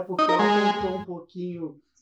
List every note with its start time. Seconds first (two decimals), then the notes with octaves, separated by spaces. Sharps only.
0.19 D#4
0.29 A#4
0.39 G#3